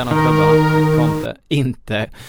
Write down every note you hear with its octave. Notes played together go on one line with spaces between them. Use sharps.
D#3 A#4